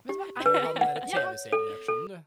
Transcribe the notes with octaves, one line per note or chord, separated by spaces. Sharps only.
G4
B4
F#5
C#5
A4
A4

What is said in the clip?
Men, hva? Du vil ha den der TV-seriereaksjonen, du.